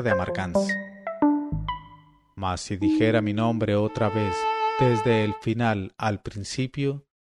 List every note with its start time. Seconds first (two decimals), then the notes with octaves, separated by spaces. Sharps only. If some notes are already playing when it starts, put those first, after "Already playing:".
0.11 C5
0.29 F3
0.55 G3
0.69 A#6
1.07 E5
1.22 D4
1.52 G#1
1.68 B5
2.81 D#4
3.93 A4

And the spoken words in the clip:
de Amargans. Mas si dijera mi nombre otra vez, desde el final al principio,